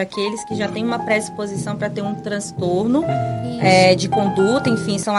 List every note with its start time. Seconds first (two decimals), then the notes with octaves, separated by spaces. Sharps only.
0.13 C6
0.26 A#5
0.38 G#5
0.50 A#1 G#2 F3 G5
0.63 G#5
0.89 G5
0.99 G#5
1.09 G5
1.54 F1 E2 C#3 E3 A#3
2.05 G5
2.57 E1 E2 E3 G3
3.02 E5
3.09 F5
3.61 F1 E2 C3
4.12 G5
4.26 G#5
4.39 F6
4.51 F6
4.65 E1 E2 E3 G3 F6